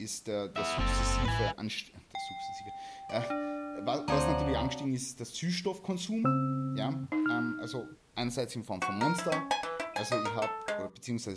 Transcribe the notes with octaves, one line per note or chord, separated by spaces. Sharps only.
B3 E5
F#1 C4 A4
A1 B4 G#5
G5
D5
D4
D2 C4 D4 F#4 C5 C#5 A#5
C#3 C4 E6
D#4
F6
F#4
A#4
E4
C#4
G#5
E3
E4
G#5
D#5
A#4
A4
G#3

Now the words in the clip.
ist der, der sukzessive, Anst der sukzessive, äh, was, was natürlich angestiegen ist, ist der Süßstoffkonsum. Ja, ähm, also einerseits in Form von Monster, also ich habe oder beziehungsweise